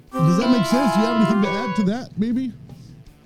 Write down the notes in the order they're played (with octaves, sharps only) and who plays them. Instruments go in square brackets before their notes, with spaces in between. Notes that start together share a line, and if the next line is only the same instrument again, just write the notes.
[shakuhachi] C4 [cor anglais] G4
[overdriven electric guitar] E4 [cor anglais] F4
[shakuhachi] G#5
G4
[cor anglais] B4 [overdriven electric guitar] C#5